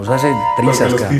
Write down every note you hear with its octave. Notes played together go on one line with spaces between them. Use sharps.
D5 F5 A#5 B5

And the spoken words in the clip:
Los hace trizas, los cabrón.